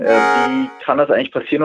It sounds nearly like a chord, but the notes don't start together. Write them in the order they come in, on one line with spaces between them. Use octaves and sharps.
C#4 F#5 A#4 G#4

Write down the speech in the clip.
Äh, wie kann das eigentlich passieren?